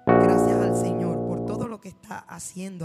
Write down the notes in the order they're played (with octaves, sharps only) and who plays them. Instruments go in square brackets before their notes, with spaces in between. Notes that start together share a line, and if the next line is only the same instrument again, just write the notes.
[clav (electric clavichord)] A#1 F#4